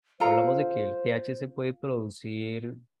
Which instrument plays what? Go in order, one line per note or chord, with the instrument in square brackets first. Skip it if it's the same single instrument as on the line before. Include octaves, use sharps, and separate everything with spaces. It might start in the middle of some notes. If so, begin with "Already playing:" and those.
[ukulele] F4 A4 A#5 [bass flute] C5